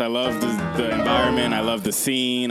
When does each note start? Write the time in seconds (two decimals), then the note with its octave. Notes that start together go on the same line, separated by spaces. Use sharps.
0.25 D#3 D#5
0.42 G#3
0.58 E2
0.75 D#3
0.91 C#3 E5
0.99 D#5
1.07 D#2 C#5
1.15 C5
1.24 C#3 A4
1.40 E1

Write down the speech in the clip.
I love the, the environment. I love the scene.